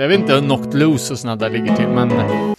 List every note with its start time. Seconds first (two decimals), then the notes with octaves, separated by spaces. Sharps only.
0.13 B2 A3
1.40 A3 F#4
1.67 F2 E3 G#3 B3 F#4 D#5
2.10 G#2 D3 D#3 C#4 F4 B4
2.28 D#3 G#3 E4 G#4 B4